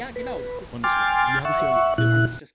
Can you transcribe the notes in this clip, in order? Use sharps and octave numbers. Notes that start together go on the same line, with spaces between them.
B4
G5 G#5 C6 D6 F6 A6
E5 F#5 C#6
A#2 E4 F#6